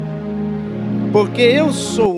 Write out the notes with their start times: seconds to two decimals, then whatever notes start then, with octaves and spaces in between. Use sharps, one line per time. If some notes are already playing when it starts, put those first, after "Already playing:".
Already playing: D#2 D#3 G#3
0.59 A#2 F3 G#3 C#4
1.68 F2 F3 G#3 F4 G#4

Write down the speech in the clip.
Porque eu sou